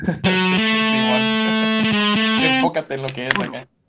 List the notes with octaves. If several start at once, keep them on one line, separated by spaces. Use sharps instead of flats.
F#3
A3
A3
G#3
A3
C4